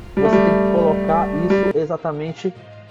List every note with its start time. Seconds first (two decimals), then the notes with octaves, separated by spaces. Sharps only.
0.17 G3
0.25 A3
0.33 G3
1.50 G3